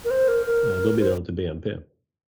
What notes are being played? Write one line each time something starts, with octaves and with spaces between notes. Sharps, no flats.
A#4
C5
A#4
A#4
C5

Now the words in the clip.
Eh, då bidrar de till BNP.